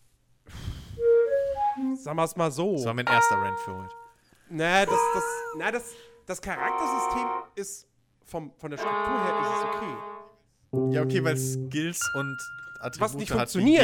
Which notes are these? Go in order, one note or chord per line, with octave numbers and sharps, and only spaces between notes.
A#4
C#5
G#5
C4
A#4
A#4 B5
C4 F4 F#4 A4 A#4 D#5
G#3 A3
C3
F6